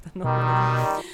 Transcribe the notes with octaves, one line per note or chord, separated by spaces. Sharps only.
B2 D#3 G3